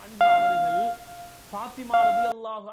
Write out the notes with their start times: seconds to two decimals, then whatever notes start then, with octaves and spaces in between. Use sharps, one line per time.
0.21 F5
1.94 F5